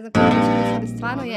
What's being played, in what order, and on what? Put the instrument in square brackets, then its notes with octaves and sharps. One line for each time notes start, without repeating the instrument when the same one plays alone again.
[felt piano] A#1 A#2 G3 C4 D#4 [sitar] F2
[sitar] G2